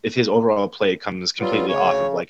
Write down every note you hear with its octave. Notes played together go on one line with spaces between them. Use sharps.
F#3 G3 B3 F4
D2 C#3 C#5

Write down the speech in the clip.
if his overall play comes completely off of like